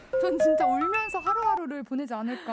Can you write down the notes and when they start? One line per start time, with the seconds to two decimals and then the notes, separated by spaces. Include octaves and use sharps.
0.13 C5
0.40 D#5
0.60 F#5
0.81 E6
0.94 E7
1.27 E6
1.43 A5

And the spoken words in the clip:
전 진짜 울면서 하루하루를 보내지 않을까.